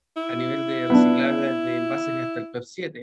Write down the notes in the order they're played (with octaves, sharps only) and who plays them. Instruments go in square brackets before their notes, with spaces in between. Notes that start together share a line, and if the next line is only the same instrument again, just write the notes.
[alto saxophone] E4
[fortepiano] B3 D4